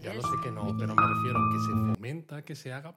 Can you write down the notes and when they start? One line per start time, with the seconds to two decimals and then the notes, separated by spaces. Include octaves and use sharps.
0.24 E3 D6
0.61 A2
0.98 E3 D#6
1.35 A2 D6
1.73 A2